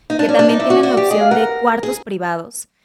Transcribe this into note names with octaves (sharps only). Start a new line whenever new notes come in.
D#4
D4
C#4 D5
D4
D#4
E4
F#4
F#4
G4
G#4 D#5
F5
A#4 F#5
G#4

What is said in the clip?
que también tienen la opción de cuartos privados.